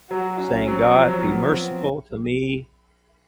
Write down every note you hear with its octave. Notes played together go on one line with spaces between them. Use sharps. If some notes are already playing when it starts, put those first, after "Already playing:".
F#3 F#4
C#4
F#3 C4
F3
F#3
F3 B3
C4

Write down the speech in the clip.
saying, God, be merciful to me.